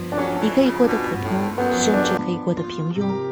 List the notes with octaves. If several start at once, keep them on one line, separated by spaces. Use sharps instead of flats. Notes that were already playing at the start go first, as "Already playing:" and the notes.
D4
F#3 C#4
E3
C#3
B2
A2
F#2 B3
D4